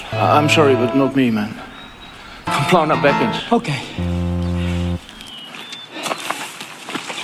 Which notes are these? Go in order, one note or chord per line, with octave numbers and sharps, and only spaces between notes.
A2 E4
F3 C4 E4
C3 E3 F5 A#5
A3 G#4 A#4 A5
F2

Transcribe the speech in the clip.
Uh, I'm sorry, but not me, man. Pamplona beckons. Okay. It's